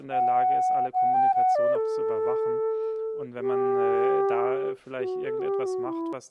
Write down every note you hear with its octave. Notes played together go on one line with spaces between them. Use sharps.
F#5
F#5
G5
F#5
D5
A4
G4
G4
F#4
A4
F#4
G4
F#4
E4